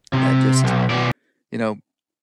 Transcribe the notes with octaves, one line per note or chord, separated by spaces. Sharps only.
C3
B1
B2 D5